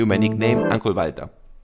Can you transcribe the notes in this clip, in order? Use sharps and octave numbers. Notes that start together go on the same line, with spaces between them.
A2 A3
A3
E3 G3 D4 C5